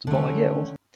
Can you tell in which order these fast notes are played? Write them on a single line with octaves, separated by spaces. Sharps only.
D3 A3 C#4